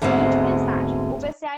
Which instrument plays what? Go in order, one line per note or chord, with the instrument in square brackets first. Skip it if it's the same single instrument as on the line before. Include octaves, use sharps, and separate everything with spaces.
[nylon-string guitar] D2 G#2 G#3 B3 C4